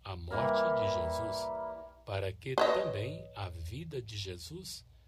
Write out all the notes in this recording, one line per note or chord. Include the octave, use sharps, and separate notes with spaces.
E3 G3 A#3 A#4
B4 C#5 D#5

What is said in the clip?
a morte de Jesus, para que também a vida de Jesus